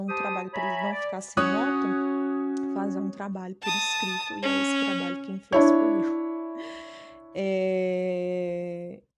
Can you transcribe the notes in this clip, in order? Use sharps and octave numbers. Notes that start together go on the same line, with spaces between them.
G4 C5 A5 D#6
C#5 E5 G#5 A#5 B5
D5
C#4 F#4 C#5 D#6 F#6
A5 D#6
C#4
D4 E4 C#5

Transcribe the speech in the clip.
um trabalho para ele não ficar sem nota, fazer um trabalho por escrito, e aí esse trabalho quem fez fui eu. É...